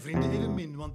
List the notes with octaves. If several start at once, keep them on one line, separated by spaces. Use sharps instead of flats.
E2 C3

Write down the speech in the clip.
vrienden evenmin, want